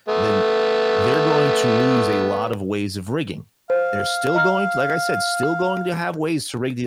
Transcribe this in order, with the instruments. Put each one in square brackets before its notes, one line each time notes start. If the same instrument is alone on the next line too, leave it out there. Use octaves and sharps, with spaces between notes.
[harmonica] A3 B3
[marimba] C5 [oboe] F5
[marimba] D#5 A#5 F6